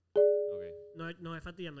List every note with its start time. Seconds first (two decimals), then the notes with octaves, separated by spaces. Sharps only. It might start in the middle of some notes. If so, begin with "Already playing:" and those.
0.16 G#4 D5